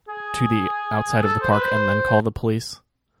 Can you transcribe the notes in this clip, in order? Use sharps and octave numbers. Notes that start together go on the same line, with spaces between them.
G#4
A4
C5
B4
C5